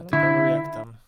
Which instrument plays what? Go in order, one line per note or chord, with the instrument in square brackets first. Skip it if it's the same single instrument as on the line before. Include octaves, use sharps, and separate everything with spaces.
[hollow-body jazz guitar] D3 [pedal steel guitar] E4